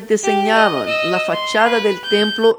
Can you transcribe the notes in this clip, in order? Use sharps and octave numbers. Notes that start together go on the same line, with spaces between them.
G4
D#5
D#5 E6
C6
B4
G6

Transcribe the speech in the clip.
diseñaban la fachada del templo